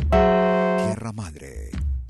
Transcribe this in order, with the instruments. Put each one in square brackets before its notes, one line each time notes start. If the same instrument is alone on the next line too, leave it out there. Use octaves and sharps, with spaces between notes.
[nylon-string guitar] F#3 [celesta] G#4 F#5 [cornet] C5 [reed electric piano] E5